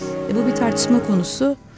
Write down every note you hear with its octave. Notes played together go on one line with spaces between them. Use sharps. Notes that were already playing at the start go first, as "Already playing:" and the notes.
Already playing: D#3 F#3 C#4
D#3 G#3 C#4